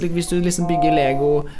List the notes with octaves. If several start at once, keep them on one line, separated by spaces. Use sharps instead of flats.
F#5
C#6
F3
E3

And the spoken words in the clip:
du, hvis du liksom bygger Lego